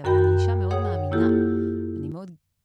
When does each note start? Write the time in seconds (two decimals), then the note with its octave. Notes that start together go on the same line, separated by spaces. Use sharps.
0.04 F#2 F#4 A#4 G5 B5 G6
0.71 G#4 C#5 F#5 G5 D#6
1.11 A#3 E4 F4 G4 A4